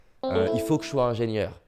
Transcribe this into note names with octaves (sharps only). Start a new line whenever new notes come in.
C4
A3
E4